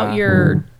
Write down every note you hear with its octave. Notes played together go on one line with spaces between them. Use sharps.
G2 A#2 D3 D#3 F#3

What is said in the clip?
out your